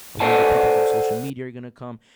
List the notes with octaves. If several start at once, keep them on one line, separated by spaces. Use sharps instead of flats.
A4 C5 D5 F#5 G#5 A5